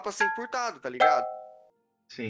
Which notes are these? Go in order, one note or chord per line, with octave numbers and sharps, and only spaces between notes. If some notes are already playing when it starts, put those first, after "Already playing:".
A5 F6 G#6
C5 D#5 F#5 G5 E6 G6